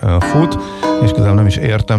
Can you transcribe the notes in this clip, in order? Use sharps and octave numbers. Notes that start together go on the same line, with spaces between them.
D1 G2 G3
D#3 D#4 B4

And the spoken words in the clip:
eh, fut, és közel nem is értem,